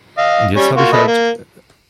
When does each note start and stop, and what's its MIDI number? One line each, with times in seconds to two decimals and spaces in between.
0.18 0.46 75
0.18 0.46 77
0.56 0.69 55
0.56 0.69 61
0.77 0.90 58
0.77 0.90 65
0.77 0.90 66
0.93 1.03 57
0.93 1.03 71
0.93 1.03 75
1.07 1.29 58